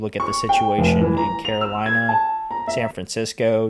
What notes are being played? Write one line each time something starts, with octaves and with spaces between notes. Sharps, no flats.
C#6
G5
F1
E3
A#5
F7
E6
G#6
A5
A#5
E5